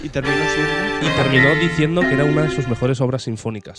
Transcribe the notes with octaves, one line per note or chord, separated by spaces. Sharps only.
D3 G4 A5
E2 D3 C#4 C5 D#5
F4 A4 A#6 B6
C4 F4 F#4 E5 A#6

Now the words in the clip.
Y terminó siendo. Y terminó diciendo que era una de sus mejores obras sinfónicas.